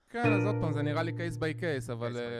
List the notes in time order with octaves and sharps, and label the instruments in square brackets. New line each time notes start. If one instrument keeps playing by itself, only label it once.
[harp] A#2 D4 A#4 B4 D7 D#7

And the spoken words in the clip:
כן, אז עוד פעם, זה נראה לי קייס ביי קייס, אבל אה,